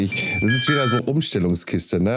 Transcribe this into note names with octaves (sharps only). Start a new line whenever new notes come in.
D7
G#6 G7
E6 F6 A6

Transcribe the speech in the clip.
Ich, das ist wieder so Umstellungskiste, ne?